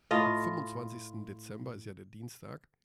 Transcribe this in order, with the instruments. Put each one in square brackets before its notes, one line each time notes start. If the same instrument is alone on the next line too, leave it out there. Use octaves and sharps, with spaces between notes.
[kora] A2 F4 D#5